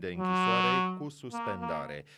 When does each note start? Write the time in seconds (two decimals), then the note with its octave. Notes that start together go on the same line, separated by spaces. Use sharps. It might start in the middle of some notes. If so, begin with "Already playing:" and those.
0.18 F#3
1.32 A#3
1.61 A#3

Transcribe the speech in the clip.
de închisoare cu suspendare.